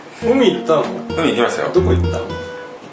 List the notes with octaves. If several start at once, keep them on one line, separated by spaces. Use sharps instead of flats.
A#3
A#4
F2
A#4
B4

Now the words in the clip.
え。海行ったの？海行きましたよ。どこ行ったの？